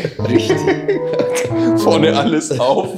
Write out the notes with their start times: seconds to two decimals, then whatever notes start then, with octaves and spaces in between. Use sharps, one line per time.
0.19 G#2 A3
0.50 D3 D#3
0.95 B4
1.50 A#2 E4
1.79 A2 G#3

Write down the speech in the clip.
Richtig. Vorne alles auf.